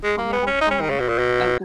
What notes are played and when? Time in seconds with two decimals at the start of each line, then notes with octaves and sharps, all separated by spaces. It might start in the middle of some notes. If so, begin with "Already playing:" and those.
0.04 G#3
0.18 A#3
0.33 B3
0.47 C#4
0.61 D#4
0.71 C#4
0.81 D#3
0.90 C#3
1.00 B2
1.09 A#2
1.18 B2